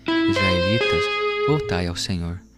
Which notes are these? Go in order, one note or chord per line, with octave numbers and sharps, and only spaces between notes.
E4
C5
G#4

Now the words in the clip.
Israelitas, voltai ao Senhor,